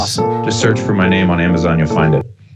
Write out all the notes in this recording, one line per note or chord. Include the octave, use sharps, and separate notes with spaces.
A#2 A4
G3 C4
E3 A4
A#3 D4
A2 A4
G4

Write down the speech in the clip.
Awesome. Just search for my name on Amazon, you'll find it.